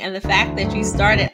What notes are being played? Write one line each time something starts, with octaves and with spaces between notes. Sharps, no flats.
D2 E3
G2 F#3 A3
B1 E2 C#3
F2 B2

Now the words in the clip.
And the fact that you started